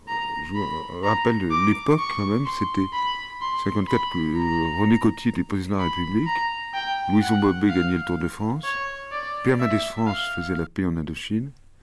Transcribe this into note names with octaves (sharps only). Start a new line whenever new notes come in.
A#5
B5
A#5
D6
C#6
C6
B5
C6
B5
A#5
B5
A#5
G5
F#5
F5
C#5
D5
E5
F5